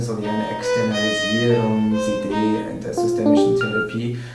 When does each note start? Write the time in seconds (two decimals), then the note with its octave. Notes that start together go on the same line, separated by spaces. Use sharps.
0.21 D#4
0.62 B4
0.93 D#5
1.51 A4
1.93 C5
2.32 D#4
2.98 F4
3.26 D4
3.37 G4
3.61 F6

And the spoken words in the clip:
so wie eine Externalisierungsidee in der systemischen Therapie.